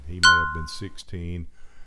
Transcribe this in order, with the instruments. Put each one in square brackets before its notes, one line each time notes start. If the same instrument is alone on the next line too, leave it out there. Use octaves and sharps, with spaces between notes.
[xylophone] C6 F6 F#6